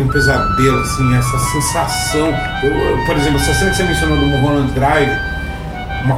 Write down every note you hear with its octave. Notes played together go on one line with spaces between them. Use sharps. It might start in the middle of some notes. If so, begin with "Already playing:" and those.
E6
F#6
E6
D6
E6
C#6
B5
A#5
F#5
E5
F#5
G5
A#5
A#5
F#5
G5
G5
F#5
G5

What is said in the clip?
um pesadelo, assim, essa sensação. Eu, eu, por exemplo, essa cena que você mencionou do Mulholland Drive, uma